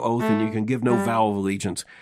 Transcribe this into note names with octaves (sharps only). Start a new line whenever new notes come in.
A3
G3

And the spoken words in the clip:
oath and you can give no vow of allegiance